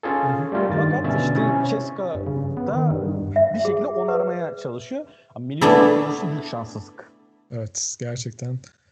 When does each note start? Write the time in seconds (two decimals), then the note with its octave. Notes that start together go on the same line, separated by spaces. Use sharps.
0.03 C#4 F4 G#4 A4
0.52 G3 A3 F4 A#4
0.69 G2 D#3 A6
1.04 B2 D3 C#4 E5 A6
1.35 C3 C#4 E4
2.15 G2
2.27 C#3
2.57 B3
2.73 D#3
2.91 G2
3.36 E5
3.65 G#4
4.08 B4
5.61 A3 B3 D4 E4